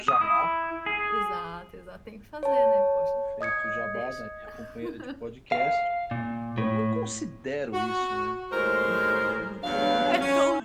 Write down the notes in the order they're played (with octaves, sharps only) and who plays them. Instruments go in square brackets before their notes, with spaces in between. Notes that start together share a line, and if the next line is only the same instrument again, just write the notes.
[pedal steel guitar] D#6
E4
G#4
[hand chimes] C#5 A5
D#5 D#6 G#6 C#7
[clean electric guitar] F5
A#2
A2
[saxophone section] F#4
D#2 A2 G#3 A#4 C5
E2 G2 C#3 F#3 D4 F5
C#4